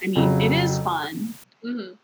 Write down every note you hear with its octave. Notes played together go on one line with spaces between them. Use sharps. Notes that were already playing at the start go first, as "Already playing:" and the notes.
F2 C#3 F#3